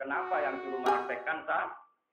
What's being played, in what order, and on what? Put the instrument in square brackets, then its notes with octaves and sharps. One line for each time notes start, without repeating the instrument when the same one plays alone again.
[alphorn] F#4
[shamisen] G4 G#5